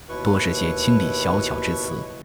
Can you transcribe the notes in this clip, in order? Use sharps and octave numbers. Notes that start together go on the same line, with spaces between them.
D#2 B2 E4 B4 C#6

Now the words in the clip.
多是些清丽小巧之词。